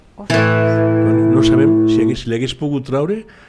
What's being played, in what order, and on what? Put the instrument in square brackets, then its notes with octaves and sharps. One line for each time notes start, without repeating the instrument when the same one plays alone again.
[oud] A2 E3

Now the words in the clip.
ostres. Vale? No sabem si, hagués, si l'hagués pogut traure